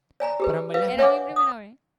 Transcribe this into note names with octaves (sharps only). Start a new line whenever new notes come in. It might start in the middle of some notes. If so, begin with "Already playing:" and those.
D5 G#5 A#5 B5
G4 G#4 B4
B4 F5
C#5 E5 F#5 G#5 D6
D#6